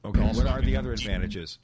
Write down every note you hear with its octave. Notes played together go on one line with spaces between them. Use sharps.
A#3
A#3
G#3
G#3